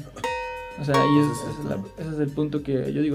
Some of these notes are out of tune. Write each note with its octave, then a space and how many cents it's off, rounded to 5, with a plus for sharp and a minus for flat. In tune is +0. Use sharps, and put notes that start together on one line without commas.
B4 +35 A#5 +0
A#4 +0 C#6 +0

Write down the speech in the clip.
O sea, es, Entonces, ese, es la- ese es el punto que yo digo.